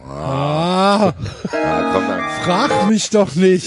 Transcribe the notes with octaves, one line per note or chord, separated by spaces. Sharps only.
D#4 A#4 E5 G#5
A#3 C#4 D#6
D#3 D6 A#6 C7
G#3 A4 C5